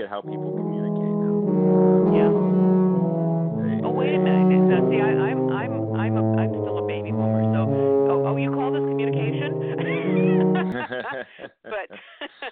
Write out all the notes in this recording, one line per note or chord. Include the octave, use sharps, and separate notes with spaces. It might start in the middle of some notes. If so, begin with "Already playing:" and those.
D#3 F#3
E3 G#3
D#3 F#3
E3 G#3
D#3 F#3
C#3 E3
A2
D#3 F#3
D#3 F#3
C3 D#3
C3
A2
A2
G#2
A2
C#3
C#3
C3 D#3
C#3 E3
D#3 F#3